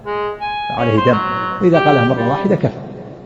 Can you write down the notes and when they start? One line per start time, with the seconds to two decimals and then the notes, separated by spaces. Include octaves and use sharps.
0.05 G#3
0.41 G#5
0.78 C#4
0.97 C5
1.12 F#3
1.74 G4
2.16 G3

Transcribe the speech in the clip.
عليه دم. وإذا قالها مرة واحدة كفى.